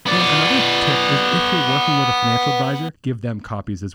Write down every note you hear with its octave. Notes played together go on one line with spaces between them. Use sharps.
B3 D5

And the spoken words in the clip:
And another tip is if you're working with a financial advisor, give them copies as